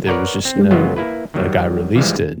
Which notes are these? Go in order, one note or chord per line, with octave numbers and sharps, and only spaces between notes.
A#4 B4 C#5 D5 F#5 A#5
C4
C#3 F#3 G#3 B3 F4
A#3 E4 B4
D#3 F#3 G3
E3 F3 G3 G#3